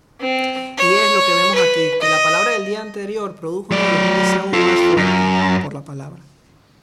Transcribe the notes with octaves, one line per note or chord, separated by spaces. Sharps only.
C4
C#5
B4
D#5
F#3 D5
F4 A4
F#2